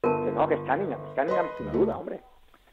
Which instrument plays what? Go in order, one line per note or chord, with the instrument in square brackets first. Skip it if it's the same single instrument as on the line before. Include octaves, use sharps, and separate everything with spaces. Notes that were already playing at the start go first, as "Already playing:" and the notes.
[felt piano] G1 [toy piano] A#4 A5
[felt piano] B4 D#5 C6
A3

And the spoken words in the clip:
Que no que es Cunningham es Cunningham sin No. duda hombre